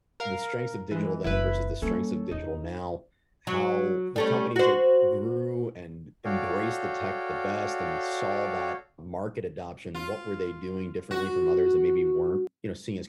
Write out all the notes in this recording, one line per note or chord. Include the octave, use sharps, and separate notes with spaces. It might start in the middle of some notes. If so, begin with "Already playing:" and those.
A#4 F5
E3 G#3
F#1 C#4 E4 B4
G3 A#3 C#4 A4
E2 D#4
F#3
G3 A3 C#4
F#4 C5
F#4 A4 C#5 D5 F5 G5
F4
F#4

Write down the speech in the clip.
the strengths of digital then versus the strengths of digital now how the companies that grew and embraced the tech the best and saw that market adoption what were they doing differently from others that maybe weren't you know seeing as